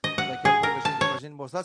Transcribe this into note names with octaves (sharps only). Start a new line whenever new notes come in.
D#5
F#5
G#4
A#4
A5
C#5